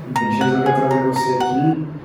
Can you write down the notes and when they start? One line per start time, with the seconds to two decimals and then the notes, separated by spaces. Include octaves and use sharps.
0.16 A#5
0.41 F#5
0.66 G#4
0.91 A#5
1.16 A#5
1.40 F#5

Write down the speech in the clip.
a gente resolveu trazer você aqui,